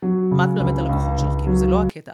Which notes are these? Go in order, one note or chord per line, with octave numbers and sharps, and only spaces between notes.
F#3
C#3
C#2
C#2
C#2
F#3